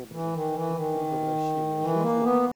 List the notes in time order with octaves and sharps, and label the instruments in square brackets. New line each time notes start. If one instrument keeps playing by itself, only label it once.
[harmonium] E3
D#3
E3
D#3
E3
G#3
A#3
B3